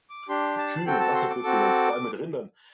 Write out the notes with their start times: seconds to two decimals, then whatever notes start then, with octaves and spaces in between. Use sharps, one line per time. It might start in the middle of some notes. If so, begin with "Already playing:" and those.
0.10 D6
0.29 D4 G4 C6
0.58 A5
0.86 C4 F#4 A4 G5
1.00 A5
1.15 C6
1.30 D6
1.43 C4 F#4 A4